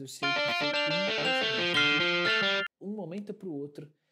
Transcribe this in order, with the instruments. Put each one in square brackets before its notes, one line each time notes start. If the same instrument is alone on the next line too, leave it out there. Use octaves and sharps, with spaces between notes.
[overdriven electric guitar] F4 [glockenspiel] F6 A6 D7 G7
[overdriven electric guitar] D4
F4
D4
[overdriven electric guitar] D4 [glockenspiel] G6 F7
[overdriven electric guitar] D4
A3
D4
[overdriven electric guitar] C4 [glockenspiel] G6 F7
[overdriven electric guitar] A3
F3
[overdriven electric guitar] D3 [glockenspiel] F6 C7 G7
[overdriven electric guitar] F3
[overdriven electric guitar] A3 [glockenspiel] F6 A6 F7
[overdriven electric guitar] G3